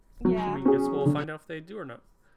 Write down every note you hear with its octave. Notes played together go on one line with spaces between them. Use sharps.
F#3
C#4 G#4
D3